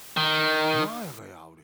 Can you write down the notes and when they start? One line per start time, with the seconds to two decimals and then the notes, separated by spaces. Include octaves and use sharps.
0.17 D#3